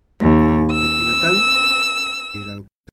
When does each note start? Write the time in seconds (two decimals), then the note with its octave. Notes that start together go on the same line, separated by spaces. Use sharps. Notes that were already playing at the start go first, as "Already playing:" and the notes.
0.22 D#2
0.72 E6